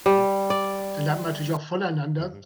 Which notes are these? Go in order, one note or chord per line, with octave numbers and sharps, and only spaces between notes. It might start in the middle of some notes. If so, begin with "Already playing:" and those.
G3
D5